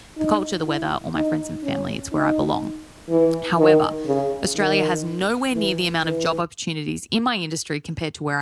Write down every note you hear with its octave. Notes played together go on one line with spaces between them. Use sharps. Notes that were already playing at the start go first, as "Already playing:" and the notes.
D#4
E4
D#4
C#4
D#4
E3
D#3
C#3
D#3
E3
E3